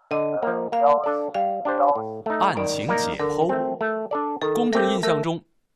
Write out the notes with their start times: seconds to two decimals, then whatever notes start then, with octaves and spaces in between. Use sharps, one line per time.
0.11 D3 D#5
0.43 F3 A#3
0.72 A#3 F5
1.04 D4 A4 D5
1.34 G3 F5
1.65 D4 G4 C5
1.96 A2
2.26 A3 D#4
2.57 D#3 D5
2.88 A#3 D#4 A#4 D5
3.19 D3 A#4
3.49 A3 C4
3.81 A3
4.11 D4 A4 D5
4.42 D#3 A4
4.72 A3 C4 G4 A#4
5.03 A3 A#4